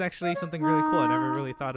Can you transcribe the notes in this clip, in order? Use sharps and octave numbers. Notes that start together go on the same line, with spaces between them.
F5
C#5
D#4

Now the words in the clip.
actually something really cool. I never really thought